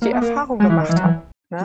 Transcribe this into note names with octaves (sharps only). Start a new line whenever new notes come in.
A#3
B3
A#3
G#3
E3
D#3
E3
F#3
E3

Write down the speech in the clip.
die Erfahrung gemacht habe. Ne?